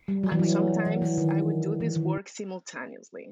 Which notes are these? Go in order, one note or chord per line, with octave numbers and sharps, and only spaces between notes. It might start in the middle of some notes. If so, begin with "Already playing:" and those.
G3
F#3
E3
F#3
E3
E3
D#3
E3
D#3